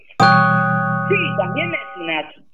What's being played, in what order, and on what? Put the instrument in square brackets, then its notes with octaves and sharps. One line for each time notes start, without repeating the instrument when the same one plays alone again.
[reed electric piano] B2 E3 G3 [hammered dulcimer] C#5 G5 [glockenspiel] D#6 F#6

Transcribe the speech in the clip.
Sí, también es una